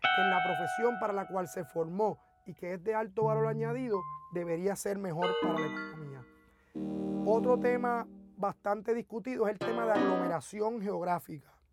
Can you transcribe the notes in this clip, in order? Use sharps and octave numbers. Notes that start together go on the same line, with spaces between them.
E5 F#5 G5
D3
C6
A#4 A5 D#6 C7 F#7
G3 D#4
C#6 B6
F6
D#2 G3
F3 G3
B3 C#4 D#4 G4 D#5